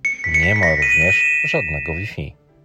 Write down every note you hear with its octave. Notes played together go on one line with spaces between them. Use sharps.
C#7
B6
C#7
B6
B6
A#6
D#7
D#7
E7